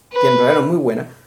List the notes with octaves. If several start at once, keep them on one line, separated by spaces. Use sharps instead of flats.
B4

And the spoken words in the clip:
que en realidad no es muy buena,